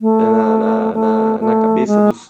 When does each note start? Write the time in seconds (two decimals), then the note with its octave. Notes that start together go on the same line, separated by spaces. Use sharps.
0.01 A3
0.94 A3
1.40 A3
1.87 G#3